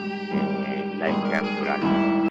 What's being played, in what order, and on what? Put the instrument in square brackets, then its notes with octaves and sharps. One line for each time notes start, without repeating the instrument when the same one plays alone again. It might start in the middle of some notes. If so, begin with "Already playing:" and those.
Already playing: [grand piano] G#1 G#2 G3 [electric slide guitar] G4
[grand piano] G#1 G#2 G3
[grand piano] G#1 G#2 G3 [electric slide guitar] G#4
[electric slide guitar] A#4
G#4
G4
[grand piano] G#1 G#2 G3 [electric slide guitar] E4